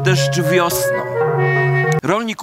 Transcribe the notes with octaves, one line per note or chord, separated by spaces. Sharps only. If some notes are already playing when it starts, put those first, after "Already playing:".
Already playing: C#3
C#5
C#5
B2
C#5
B4
B2
A#4
D#3
C#3
F#4
C#3
D#3